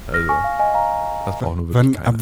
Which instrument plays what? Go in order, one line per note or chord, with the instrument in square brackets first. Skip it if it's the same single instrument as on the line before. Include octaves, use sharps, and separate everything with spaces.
[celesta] F6 A#6
G#5 C#6
F5
D#5 G#5
F5 A#5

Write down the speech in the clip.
Also, das braucht nur Wann- wirklich ab keiner.